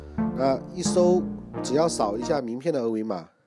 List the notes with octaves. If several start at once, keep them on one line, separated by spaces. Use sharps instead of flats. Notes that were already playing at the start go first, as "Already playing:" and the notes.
Already playing: D2
D3 F3 A3
D2
D3 F3 G#3
A#1
A#2 F3 A#3 D#4
A#1
A#3 D#4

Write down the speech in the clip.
那一搜。只要扫一下名片的二维码，